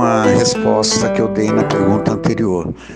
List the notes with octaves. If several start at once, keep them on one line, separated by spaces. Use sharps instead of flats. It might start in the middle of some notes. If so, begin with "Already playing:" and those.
Already playing: E4 G4 C5
B3
A3
A3
G3
E3 D4 G4 B4
D3
E3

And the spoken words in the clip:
a resposta que eu dei na pergunta anterior,